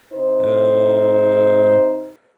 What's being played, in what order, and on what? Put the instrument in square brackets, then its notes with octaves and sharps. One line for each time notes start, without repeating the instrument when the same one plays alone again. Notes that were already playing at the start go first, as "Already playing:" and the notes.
[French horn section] C3 D#4 C5